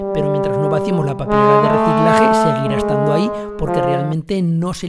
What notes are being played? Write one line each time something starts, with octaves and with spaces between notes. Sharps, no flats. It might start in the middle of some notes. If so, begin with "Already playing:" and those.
Already playing: G3
G#3
A3
G#3
F3